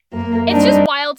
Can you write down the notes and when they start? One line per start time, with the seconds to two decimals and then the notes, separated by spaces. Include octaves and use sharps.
0.13 F#2 A#3
0.50 G3 C4 D4 D#4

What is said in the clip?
it's just wild